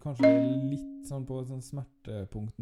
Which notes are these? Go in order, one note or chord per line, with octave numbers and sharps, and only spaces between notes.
C#4 D#5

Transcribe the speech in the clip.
kanskje vi er litt sånn på et sånn smertepunkt